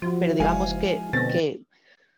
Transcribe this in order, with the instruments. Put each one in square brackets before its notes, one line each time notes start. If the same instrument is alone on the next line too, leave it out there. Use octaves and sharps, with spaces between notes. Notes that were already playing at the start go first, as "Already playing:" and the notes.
[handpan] F3 F#4 [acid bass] F4
[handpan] E4
[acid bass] F#1 [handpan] G#3 [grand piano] F5 G#5
[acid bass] B2 [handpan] D3 B3 C4 [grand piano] A6 A#6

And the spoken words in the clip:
pero digamos que, que